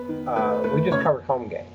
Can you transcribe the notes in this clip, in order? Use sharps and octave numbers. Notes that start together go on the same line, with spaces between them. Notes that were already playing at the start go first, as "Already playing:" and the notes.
Already playing: B3 B4
D#3
A3 B4
A3 B4
C#3 C#5